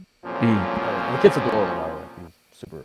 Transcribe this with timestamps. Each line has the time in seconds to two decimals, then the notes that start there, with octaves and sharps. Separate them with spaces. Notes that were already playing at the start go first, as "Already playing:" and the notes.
0.25 C2 F2 A#2 F3 F#3 C#4